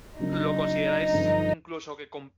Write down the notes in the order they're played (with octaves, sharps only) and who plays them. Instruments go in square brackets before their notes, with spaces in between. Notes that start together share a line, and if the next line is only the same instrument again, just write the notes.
[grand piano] C#3 F#3 A#3 D4 [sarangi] D#4
[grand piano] G2 D3 F3